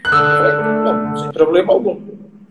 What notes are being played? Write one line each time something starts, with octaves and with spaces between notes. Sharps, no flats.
F#6
D3 E6
A3 D4
D3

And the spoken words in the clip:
Eu falei, não, sem problema algum.